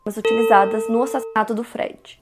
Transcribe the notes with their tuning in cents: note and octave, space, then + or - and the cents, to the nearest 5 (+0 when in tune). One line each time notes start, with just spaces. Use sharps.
A4 +40